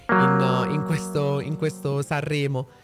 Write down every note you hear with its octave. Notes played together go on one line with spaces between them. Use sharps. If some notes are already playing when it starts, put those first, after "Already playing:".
F#3 A#3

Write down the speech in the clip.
in, in, questo, in, questo, Sanremo.